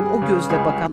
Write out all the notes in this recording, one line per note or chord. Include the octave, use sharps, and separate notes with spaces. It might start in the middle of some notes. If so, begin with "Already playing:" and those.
Already playing: G2 G3 G#4
C#3
C#2 G#4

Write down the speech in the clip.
o gözle bakan,